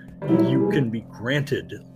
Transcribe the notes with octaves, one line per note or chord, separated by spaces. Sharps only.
G3
F#3 E4
G3
G#3
A3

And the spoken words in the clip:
you can be granted